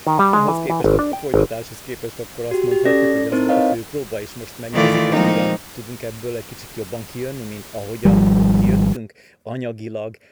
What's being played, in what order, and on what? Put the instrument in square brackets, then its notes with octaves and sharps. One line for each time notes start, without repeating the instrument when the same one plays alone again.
[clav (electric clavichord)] D#3
G3
G#3
E3
E3
G#1
D4
G5
G#1
[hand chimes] F#4 G4
G4
C#4 A4 D5 A#6
C4 D#4 E4 A#4 C5
B4 C#5 D#5 F5
[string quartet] D#3 E3 A3 F4 D5
F3 G#3 A#3 C4 D#4
[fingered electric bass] G#1 F3 G3